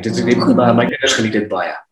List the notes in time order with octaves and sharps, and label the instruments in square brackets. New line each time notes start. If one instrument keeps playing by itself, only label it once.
[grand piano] A#2 [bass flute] F#3
[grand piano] A#2
F3
A#3
A#3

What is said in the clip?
Dit is net my kinders geniet dit baie